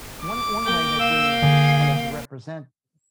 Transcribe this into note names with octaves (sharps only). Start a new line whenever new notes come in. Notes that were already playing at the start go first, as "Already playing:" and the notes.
D6
A#3 G5
F5 E6
D3 G#4